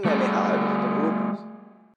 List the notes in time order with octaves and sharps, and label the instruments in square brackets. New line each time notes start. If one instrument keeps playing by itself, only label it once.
[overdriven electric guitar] G3 A3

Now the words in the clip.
me alejaba de los otros grupos.